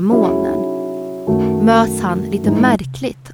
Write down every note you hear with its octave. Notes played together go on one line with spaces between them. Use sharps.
F#3 C#4 E4 G#4
F#2 D#3 F#3 A3
G#2 E3 G#3 D#4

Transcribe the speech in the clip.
molnen möts han lite märkligt